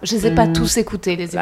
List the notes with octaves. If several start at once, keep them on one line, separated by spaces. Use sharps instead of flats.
E3